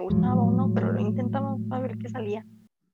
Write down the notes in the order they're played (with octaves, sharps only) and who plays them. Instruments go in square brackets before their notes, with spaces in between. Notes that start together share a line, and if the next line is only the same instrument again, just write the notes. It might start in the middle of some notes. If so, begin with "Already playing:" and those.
[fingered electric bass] A2 F3 F#3 G#3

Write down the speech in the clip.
gustaba o no, pero lo intentabas para ver qué salía.